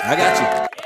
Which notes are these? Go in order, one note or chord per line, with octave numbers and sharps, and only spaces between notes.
F#3 A3 C4